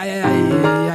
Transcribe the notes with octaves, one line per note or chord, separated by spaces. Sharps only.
G#2 C3 G4
D3 C#4
G#4 D5 A#5 F6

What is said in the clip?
ja, ja, ja,